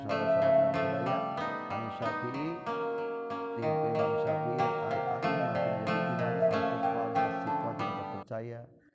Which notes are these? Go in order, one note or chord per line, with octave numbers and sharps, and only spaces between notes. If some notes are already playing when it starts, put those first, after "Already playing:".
Already playing: C#3
F3 A3 D5
E5
C#3
F3 A3
G3
B3 D#4
G3
B3 D#4
F#3
A#3 C#4
F#3
A#3 C#4
D#3 D#5
F#3 A#3 D#5
D#3 D#5
F#3 A#3 G5
C3 F5
F#5
F3 A3 F5
D#5
C3 D5
F3 A3
A#2 D#5
E5
F3 A3 C#4
F5
A#2 G5
F3 A3 C#4 G5
D3 A5
G3 B3